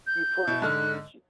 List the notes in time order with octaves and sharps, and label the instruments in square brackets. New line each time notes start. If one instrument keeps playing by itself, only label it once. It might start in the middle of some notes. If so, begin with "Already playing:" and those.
[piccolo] G6
[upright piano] B2 E4
[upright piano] G#2 D3 F6 [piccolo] F#6